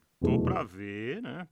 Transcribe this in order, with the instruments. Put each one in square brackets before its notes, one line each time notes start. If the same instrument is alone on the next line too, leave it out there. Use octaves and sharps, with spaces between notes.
[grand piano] F1 E2 B2 F#3 A3